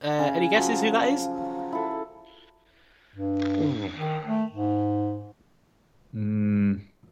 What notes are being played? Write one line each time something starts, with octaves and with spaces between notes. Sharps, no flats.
C#3
F3 F#3
E4 A4
G2
D#3
A3
G#2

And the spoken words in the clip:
Uh, any guesses who that is? Mm.